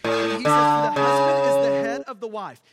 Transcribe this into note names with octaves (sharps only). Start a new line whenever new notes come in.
A2
D3
C#3